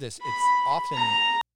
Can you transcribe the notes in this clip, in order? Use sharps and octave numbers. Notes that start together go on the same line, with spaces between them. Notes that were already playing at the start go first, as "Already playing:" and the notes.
B5
A#5